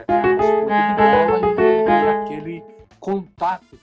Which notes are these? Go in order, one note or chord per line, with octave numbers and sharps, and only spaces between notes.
G#3 F4
F#4
A3 G#4
G#3
G#3 A4
B4
A4
G#4
A3 F#4
G#3 F4
A4